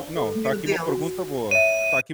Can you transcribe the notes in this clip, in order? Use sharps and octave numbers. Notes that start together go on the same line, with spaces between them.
A4
F#4
C#5 E5 D#7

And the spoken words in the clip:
não, tá aqui uma pergunta boa. Tá aqui